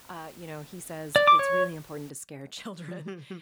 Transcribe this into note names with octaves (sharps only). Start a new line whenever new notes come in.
D5
D6
C#5